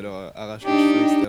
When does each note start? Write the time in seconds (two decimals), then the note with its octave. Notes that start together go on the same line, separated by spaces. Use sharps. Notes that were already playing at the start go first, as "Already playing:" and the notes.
0.64 D4 D#4 G4